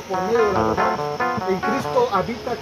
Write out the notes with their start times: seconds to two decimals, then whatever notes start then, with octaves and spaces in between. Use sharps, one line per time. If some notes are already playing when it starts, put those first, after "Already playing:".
0.14 F#3
0.35 B3 F4
0.56 A2
0.77 F#3 A3 F4
0.98 D3
1.20 F3 B3 F4
1.41 F#3
1.63 A3 C#4 F#4
1.84 D3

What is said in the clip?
por medio de la verdad. En Cristo habita